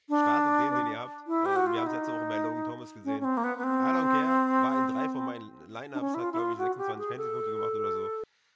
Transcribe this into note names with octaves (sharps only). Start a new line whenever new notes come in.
D4
E4
G4
F#4
F4
E4
D#4
C#4
C#4
C4
A#3
B3
B3
C4
D4
C#4
E4
F4
E4
F4
F#4
G4
G#4
A4